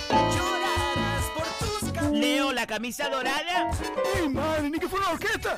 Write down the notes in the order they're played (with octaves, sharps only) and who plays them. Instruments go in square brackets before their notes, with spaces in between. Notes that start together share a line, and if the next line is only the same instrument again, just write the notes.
[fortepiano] C4 D#4 [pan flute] F4 [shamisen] C#5 A5 [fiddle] D#5 B5
[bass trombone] D4
[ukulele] A#4 E5
D#4 F#4 B4
G5
E4 D#5 F5 A#5
D#4 G#4 A#4 B5
G4 B4 C5 D5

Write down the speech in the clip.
llorarás por tus Leo, la camisa dorada. ¡Mi madre, ni que fuera una orquesta!